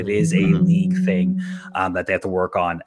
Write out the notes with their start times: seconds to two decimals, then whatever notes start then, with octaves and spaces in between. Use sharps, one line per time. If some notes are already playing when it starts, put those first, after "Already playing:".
0.19 E3
0.33 F#3
0.47 E3
0.60 F#3
0.69 E3
0.74 F#3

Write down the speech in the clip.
it is a mm-hmm. league thing um, that they have to work on.